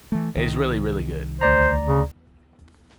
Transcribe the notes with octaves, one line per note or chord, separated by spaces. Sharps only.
E3 A3
C2 D#3
D2 C5 D5 A#5
C#3